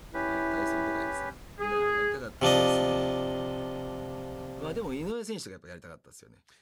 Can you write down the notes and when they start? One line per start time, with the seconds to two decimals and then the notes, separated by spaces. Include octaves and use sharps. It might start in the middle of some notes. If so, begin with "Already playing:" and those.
0.14 C#4 E4 G4 B4
1.60 G#4
2.42 C3 F3 D4 D#5